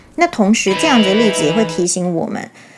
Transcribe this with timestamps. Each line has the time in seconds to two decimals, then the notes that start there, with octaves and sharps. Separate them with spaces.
0.68 E3 D#4 B4 B5